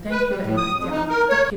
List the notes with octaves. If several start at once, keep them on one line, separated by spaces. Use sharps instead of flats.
B4
G3
A2
D#6
F2
D#4
A#4
C#5